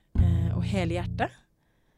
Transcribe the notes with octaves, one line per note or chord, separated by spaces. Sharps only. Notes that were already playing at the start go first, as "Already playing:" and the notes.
A#1 F2